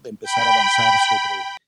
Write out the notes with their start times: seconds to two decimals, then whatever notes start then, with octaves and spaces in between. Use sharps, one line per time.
0.23 G5 B5